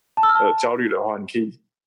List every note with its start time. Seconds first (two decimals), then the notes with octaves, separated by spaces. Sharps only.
0.17 A5
0.23 E6
0.29 F6
0.35 A5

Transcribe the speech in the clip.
呃焦虑的话，你可以